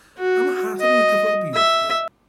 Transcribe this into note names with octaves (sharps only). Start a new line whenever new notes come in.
F#4
D#5
E5